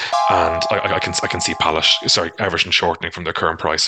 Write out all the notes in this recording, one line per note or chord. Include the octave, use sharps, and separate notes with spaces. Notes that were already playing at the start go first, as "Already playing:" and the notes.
E5 F5 G5 G#5 C6 D6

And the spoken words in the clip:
and I, I can I can see Palace sorry Everton shortening from their current price